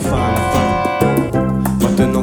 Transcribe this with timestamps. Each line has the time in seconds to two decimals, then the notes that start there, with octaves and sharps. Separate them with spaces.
0.16 E4 F4 C5 D5 F#5